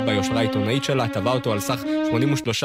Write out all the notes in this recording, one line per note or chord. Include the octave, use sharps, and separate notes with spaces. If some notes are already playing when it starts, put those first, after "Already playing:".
Already playing: C4
C#4
C#4
D#4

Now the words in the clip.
ביושרה העיתונאית שלה, תבעה אותו על סך 83